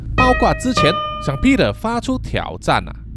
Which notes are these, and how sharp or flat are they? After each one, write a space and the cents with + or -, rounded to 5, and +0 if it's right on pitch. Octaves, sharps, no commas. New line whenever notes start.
D#5 +25
D#5 -45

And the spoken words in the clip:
包括之前向 Peter 发出挑战啊，